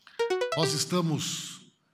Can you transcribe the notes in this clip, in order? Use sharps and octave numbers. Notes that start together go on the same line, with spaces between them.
A#4
F#4
B4
E5
G4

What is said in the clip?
Nós estamos